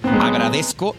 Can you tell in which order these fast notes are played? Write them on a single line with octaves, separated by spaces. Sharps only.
C4 B3 F#3 G#3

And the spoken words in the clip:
agradezco